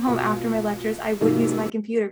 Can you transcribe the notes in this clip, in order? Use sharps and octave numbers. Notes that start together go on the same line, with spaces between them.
B2 F4
G#2 C3 D#3 F3 F#3 A#3